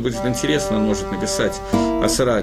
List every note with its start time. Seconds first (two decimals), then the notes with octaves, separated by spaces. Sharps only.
0.12 G3
1.73 A#3 E4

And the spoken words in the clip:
будет интересно, он может написать Асара